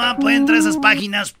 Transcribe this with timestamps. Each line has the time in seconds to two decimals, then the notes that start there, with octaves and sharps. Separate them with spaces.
0.17 C#4
0.48 D#4
0.78 C#4